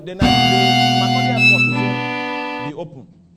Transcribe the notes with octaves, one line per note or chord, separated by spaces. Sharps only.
B2 G#3 A#3 F5 F#5
E6
B3 D4